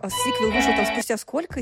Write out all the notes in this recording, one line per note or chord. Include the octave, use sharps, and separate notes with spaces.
B4 B5
A3 C#4 E5 F#5 A#6 D7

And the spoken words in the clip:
А, сиквел вышел там спустя сколько?